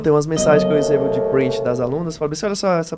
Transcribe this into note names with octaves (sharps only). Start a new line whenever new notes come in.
D#2 C#3 F#3 A3 B3 D#5